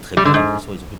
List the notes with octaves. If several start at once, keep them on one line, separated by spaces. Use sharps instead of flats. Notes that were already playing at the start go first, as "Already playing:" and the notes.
G3
D3
G#2